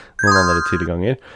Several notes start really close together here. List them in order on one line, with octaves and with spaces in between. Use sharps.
G6 G#6 D#6 C6 F6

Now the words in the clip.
noen andre tilganger.